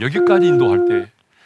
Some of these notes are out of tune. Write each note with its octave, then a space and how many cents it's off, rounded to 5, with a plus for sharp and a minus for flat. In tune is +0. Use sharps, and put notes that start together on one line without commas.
F4 +15